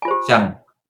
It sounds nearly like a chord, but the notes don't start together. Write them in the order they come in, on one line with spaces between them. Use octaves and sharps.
G#5 F4 C5 G4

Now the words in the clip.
像